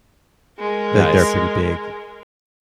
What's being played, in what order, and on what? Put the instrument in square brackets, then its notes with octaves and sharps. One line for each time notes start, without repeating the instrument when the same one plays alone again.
[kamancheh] G#3 A#4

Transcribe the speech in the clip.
They're, they're pretty big.